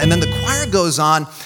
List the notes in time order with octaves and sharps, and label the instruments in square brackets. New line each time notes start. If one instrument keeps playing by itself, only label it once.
[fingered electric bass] D2 G#2 [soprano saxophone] B4